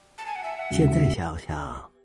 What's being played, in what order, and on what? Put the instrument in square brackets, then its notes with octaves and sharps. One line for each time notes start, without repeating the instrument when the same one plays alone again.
[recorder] A5
G#5
F#5
E5
F#5
[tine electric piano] D#2 C#3 G#3 C#4 F#4 [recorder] E5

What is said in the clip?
现在想想，